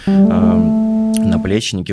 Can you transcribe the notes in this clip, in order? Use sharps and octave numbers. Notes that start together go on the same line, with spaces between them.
G3
A3
A3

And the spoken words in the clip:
ам, наплечники.